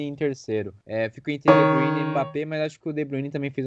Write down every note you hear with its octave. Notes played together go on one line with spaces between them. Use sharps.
D#3 C#5